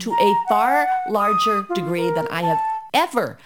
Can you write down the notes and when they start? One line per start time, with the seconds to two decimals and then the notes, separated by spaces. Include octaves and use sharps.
0.10 A#5
0.46 F#5
1.17 D#6
1.69 F4
1.97 A#4
2.42 A5